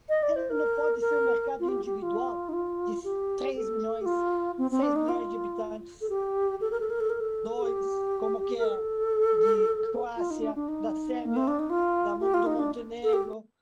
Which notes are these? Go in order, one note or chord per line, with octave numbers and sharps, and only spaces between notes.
D#5
D5
C5
A#4
A#4
F4
G4
G4
F4
D#4
F4
G4
A4
G4
F4
C4
C4
D4
D#4
F4
A4
G4
A4
A#4
A4
A#4
A4
A#4
A4
A4
G4
A#4
A4
F4
D#4
D4
D4
D#4
A#3
C4
D4
D#4
F4
G4
F4
D#4
D4
A4
G4